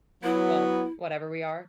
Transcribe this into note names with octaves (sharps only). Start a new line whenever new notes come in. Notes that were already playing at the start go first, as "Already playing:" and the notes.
F#3 B3 E4